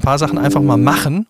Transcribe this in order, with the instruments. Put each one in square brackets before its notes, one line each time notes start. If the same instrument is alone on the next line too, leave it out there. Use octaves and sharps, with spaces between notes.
[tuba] G2